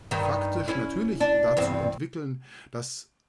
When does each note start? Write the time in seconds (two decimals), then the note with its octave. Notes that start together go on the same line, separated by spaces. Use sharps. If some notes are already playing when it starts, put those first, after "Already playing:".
0.11 G2 D#3
0.68 C#4 E4
1.20 D4
1.57 E2 G2 C4